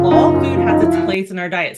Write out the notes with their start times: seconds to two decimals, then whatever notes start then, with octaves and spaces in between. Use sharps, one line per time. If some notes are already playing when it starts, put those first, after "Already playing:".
Already playing: F#2 C#3 F3 F4
0.11 F#2 D#4
0.34 F#2
0.57 F3
0.69 D#4
0.80 F3 E4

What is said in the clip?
All food has its place in our diet.